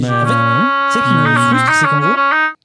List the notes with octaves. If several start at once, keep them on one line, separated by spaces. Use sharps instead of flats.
G4
C#4
D#4
C#4
C4
D#4
C#4
C#4
C#4
D#4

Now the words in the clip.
Bah, en fait, oui. c'est qui me frustre, c'est qu'en gros,